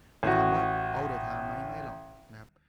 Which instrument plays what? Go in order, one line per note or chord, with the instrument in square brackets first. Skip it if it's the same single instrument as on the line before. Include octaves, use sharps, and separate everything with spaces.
[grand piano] A1 F#4